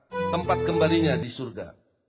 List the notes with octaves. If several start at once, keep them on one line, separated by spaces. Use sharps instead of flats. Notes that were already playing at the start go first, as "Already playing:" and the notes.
F#2 E3 B4
E2 B2 A4
F#2 E3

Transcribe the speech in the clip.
tempat kembalinya di surga.